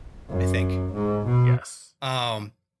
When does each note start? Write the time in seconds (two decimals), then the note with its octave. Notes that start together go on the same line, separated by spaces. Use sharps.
0.29 F#2
0.92 G#2
1.25 B2